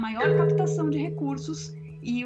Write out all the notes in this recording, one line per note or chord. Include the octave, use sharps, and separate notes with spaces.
D#3 G#4 A4 B4